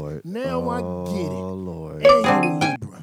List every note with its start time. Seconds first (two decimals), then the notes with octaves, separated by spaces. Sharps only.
2.05 C#5 D6
2.24 D3 C4 G#4
2.43 D#7
2.61 G5 G#5